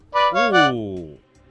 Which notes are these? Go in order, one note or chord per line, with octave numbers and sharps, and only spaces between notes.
B4 D5
C#5 F5
D5 F#5